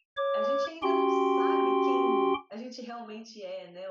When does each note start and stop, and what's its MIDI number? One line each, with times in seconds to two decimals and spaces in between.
0.17 0.64 73
0.17 0.64 86
0.83 2.34 61
0.83 2.34 66
0.83 2.34 67
0.83 2.34 79
0.83 2.34 84